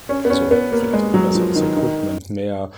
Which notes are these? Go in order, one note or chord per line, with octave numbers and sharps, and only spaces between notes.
C#4
B3
C#4
B3
A#3
G#3
F#3
F3
D#3
D#3